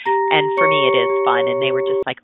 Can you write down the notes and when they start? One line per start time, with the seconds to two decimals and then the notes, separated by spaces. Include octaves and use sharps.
0.06 G4 A#5 A#6
0.31 G4
0.57 C#5 C#6 C#7
0.84 G4
1.10 G4
1.35 C#5
1.61 G4
1.87 G4